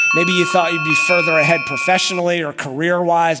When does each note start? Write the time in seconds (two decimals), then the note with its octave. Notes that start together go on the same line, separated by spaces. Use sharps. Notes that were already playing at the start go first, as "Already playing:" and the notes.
Already playing: F6 E7
0.11 C#6
0.31 F6
0.51 C#6
0.70 F6
0.90 C#6 D#7
1.09 F6 D7